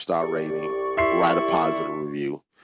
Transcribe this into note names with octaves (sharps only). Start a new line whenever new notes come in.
C2 G4 D5 C#6
E4 E5 C6 C7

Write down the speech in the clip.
star rating write a positive review.